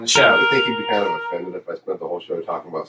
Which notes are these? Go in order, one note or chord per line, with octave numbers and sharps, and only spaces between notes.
A#4